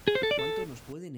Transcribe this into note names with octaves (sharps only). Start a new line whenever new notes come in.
G#4
C5
A4
D5
A4